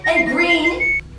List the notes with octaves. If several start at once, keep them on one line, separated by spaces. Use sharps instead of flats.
A#6
C7
A#6
C7
C7
C7
C#7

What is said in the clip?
and green